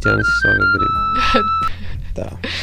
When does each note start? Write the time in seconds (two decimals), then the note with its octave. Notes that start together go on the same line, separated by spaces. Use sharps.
0.05 F6
0.18 G6
0.23 F6
0.41 G6
0.60 F6
0.78 E6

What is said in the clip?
тя не си слага грим. Да.